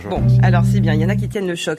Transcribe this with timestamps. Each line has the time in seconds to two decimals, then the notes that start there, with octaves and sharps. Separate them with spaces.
0.16 B1 G3